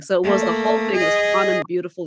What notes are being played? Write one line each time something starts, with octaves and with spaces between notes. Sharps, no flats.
A3 A#3
G#4 D#5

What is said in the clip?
So it was the whole thing was fun and beautiful.